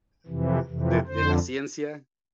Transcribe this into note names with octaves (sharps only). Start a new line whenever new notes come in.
F2 C3 E3
F2 C3 E3
F2 D3 C5